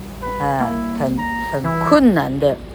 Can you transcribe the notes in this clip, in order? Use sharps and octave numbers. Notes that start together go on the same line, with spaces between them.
B4
A#3 E4
A#5
E3 E4